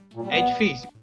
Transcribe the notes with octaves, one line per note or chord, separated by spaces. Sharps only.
A#2
G3
B3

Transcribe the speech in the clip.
É difícil.